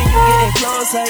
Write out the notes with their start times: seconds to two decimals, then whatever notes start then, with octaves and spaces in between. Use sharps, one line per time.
0.14 A#4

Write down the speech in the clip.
Closer.